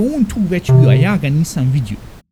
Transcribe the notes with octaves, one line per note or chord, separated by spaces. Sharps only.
C3